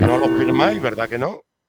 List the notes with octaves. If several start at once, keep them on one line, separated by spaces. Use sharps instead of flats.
E4
G4
E4